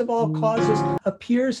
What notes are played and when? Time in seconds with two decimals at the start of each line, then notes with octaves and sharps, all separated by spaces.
0.20 D#3
0.57 A1 D3 F3 C#4